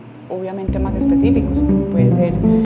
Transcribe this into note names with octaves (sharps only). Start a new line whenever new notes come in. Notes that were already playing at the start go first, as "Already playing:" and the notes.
C2
A1
C#4
F2
C#2
D4
G3
B2
F3
G#1
A3